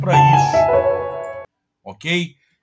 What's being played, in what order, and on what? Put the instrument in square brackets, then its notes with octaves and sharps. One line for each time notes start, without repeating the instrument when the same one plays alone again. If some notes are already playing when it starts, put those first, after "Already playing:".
Already playing: [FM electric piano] C#3
[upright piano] A5
G#5
E5
B4
C#5